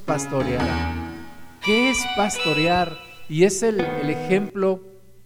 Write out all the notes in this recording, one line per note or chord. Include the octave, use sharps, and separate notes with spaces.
C#3
D2
E2
B5 D6
F#5
B4 E6
D#3 B3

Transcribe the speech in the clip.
pastoreará. ¿Qué es pastorear? Y es el, ejemplo